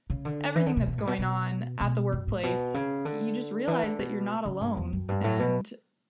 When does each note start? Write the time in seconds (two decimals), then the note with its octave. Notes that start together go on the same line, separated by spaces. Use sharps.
0.10 C#3
0.25 D3
0.56 E3
0.66 D3
0.77 B2
0.87 B2
0.98 A2
1.07 B2
1.19 B2
1.80 B2
2.12 F#2
2.27 A2
2.43 B2
2.74 C#3
3.05 D3
3.68 E3
3.83 D3
3.99 B2
4.46 C#3
4.61 G2
4.77 E2
4.93 F#2
5.09 G2
5.24 A2
5.39 B2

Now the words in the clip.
everything that's going on at the workplace, you just realize that you're not alone and